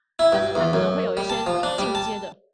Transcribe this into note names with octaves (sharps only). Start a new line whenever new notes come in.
E4
G2
E2
F#2
G3
A5
F3
D4
G3
A5